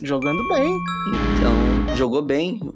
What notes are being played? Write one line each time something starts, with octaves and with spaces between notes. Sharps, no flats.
C#6 D7
F3
E6 G#6
A1 D2 G#3 D4
D#5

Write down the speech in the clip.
Jogando bem. Então, jogou bem.